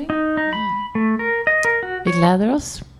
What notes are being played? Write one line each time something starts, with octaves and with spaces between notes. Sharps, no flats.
D#4
D#4
B5
A3
A#4
D#5
A#4
F#4
C#5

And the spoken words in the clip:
Ikke? Mm. Vi gläder oss.